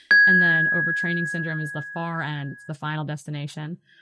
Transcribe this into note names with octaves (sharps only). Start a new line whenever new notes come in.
G#6